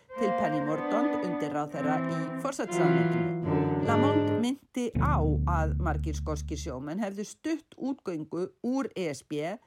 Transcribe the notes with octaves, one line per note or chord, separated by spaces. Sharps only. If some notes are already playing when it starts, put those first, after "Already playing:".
A#3 C5
B3 D4
E3 C4
E3 F#3 F4
F#2 D3
G#2 D4
D2 A#2 F3 B3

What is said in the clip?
til Penny Mordaunt undir ráð þeirra í forsætsaðanetinu. Lamont myndi á að margir skoski sjómen hefðu stutt útgöngu úr ESB